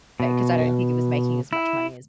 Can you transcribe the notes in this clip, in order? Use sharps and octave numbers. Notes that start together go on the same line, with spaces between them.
B2
E4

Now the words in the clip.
because I don't Yeah. think it was making as much money as